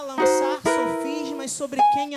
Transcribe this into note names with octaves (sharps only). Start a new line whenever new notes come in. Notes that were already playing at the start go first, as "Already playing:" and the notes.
D#4 F#4 C5
E4 A#4 B4
G#5